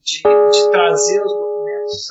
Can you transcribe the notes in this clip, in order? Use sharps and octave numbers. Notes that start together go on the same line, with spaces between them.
G#4 D5